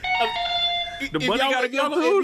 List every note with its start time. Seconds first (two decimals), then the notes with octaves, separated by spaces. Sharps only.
0.04 F#5
0.15 A#5
0.25 A#5
0.36 F5
0.46 F5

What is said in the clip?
I'm- if, bunny y'all, gotta if, y'all, go if through?